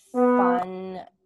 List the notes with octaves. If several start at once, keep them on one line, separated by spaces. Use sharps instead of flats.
B3